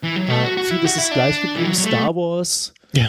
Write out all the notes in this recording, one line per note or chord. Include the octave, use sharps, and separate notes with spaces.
E3
F#3
A3
F#4
F#4
E4
F#4
E4
D4
E3
F#3
F#3
A3